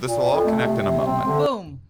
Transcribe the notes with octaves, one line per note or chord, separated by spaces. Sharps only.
A#2
F2
A3
C3
C4
D3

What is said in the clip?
This will all connect in a moment. Boom.